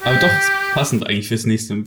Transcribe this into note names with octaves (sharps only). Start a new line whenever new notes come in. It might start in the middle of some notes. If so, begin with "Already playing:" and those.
G4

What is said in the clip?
Aber doch, ist passend eigentlich fürs nächste.